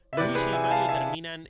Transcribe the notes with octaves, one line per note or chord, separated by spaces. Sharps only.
E5
C3 E3 B4 D5
G#4 B4
E5 G#5
G#5
F5 A5
E5 G#5